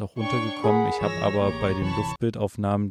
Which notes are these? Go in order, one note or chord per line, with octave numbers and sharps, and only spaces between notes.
D4 C#5 G5 C#6
G#4 A#4 F#5 B5
G2 E3 F3 C#5 E6 A#6
A1 A#3 G4 A#5
D1 C3 E3 A5 B5 C#6